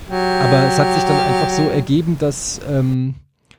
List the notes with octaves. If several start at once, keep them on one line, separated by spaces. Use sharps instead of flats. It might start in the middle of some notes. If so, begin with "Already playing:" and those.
F#3 G4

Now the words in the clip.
Aber es hat sich dann einfach so ergeben, dass ähm,